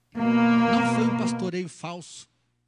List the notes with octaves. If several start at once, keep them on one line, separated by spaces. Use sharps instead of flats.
B2 A#3
B2